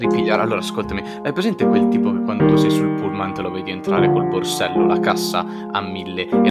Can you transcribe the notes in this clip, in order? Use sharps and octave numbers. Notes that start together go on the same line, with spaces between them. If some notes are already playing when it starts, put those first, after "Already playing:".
F3 G#3
G3 A#3
D#3 G3
G3
D3 F3
F3 G#3
G3 A#3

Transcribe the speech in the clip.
ripigliare? Allora, ascoltami, hai presente quel tipo che quando tu sei sul pullman te lo vedi entrare col borsello, la cassa a mille e